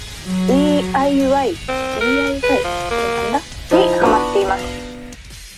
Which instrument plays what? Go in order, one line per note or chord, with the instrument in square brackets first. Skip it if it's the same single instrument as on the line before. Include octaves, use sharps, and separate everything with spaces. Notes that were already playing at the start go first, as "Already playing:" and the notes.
[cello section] F#3
[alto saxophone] C4
A#4
B4
F3
A#3
[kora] F3 D#4 E4
B3 D4 F#4
F5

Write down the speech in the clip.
DIY DIY ってなんだ？にハマっています。